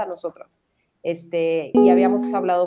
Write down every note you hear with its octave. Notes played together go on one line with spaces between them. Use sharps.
B3 G#4